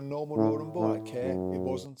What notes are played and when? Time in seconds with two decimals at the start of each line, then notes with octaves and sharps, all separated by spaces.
0.36 A2
0.79 A2
1.23 F#2